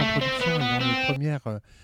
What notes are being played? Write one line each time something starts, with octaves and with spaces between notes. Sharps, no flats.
A3
C4
B3
B3
C4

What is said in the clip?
en production et dont les premières, euh,